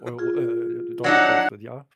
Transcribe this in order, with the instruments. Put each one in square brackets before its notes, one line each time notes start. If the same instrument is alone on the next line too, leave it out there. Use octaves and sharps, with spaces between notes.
[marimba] F4 G#4
[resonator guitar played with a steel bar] F#3 D4 D#4 [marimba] D5 [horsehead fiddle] F#5